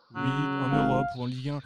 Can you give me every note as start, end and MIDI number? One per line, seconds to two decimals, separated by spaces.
0.16 0.75 49
0.16 0.86 54
0.71 0.99 32
0.71 1.13 77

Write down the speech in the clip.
Oui, en Europe ou en Ligue 1.